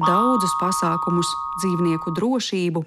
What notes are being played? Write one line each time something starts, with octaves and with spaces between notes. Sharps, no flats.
A#5 C#6 D#6